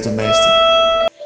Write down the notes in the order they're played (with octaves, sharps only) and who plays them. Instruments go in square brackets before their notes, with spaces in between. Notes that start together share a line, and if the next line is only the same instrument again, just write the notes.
[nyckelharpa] E5